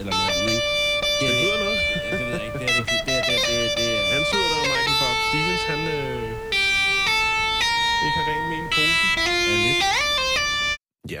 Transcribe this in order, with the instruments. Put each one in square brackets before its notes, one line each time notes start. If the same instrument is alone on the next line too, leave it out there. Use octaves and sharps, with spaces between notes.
[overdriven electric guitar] A4
D5
D5
D5
E5
E5
E5
E5
D5
C5
D5
D5
A#4
C5
A#4
A4
G4
A4
A#4
E4
E4
F4
G4
D5
C5
D5